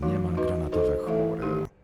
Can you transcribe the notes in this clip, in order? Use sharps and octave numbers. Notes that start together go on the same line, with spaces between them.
E3 A3 D#4 F#4
D#4 F#4 B4 D#5
D#4 A4 C5 D#5
E3 A3 E4 A4 E5
D#3 A3 D#4 G4